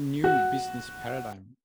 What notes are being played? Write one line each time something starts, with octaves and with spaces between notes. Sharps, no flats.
F#4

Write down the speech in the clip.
new business paradigm